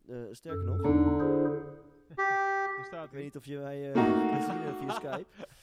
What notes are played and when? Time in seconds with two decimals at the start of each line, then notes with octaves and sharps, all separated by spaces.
0.50 F#2 A4
0.85 E2 D3 D4 D#4
1.20 E4 G#4 C5
2.18 G4
3.95 A3 A#3 D#4 F#4